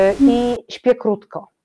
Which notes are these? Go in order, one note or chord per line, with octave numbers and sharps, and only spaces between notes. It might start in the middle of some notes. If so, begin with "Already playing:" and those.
C#4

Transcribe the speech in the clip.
i śpię krótko,